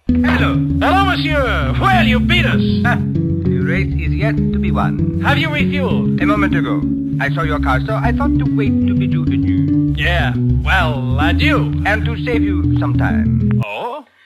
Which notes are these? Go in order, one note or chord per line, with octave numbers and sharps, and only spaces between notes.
E2 B3
E2
D3 C#4
D3
E2 C#4
E2
D3
D3
C#2
C#2
B2
B2
C#2 A3
C#2
B2
B2
F#2 G#3
F#2
C#3
C#3
F#2 E3
F#2
C#3 F#3
C#3
D2
D2
D3
D3
D2 G#3
D2
D3
D3
F#2 E3
F#2
C#3
C#3
F#2 F#3
F#2
C#3 G#3
C#3
D2 D4
D2 D4
D3 C#4
D3 D4
D2 C#4
D2
D3
D3
C#2 C#4
C#2
C#3
C#3
C#2 B3
C#2 D4
C#3
C#4
C#3
F#2 B3
F#2
D3
D3
F#2 C#4
F#2
C#4
D3
D4
D3
C#2
C#2
B2
B2
C#2
C#2
B2
B2
E2
E2 D4
C#4
D3 D4
D3
E2
E2
D3
D3
E2 D4
E2
B2 D4
B2
E2 C#4
E2 A3
B2 A3
B2 G#3